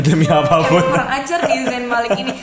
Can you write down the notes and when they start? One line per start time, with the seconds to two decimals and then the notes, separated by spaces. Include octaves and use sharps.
0.24 D5
0.63 C5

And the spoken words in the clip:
Demi apa pun. Ya, kurang ajar nih Zain Malik ini.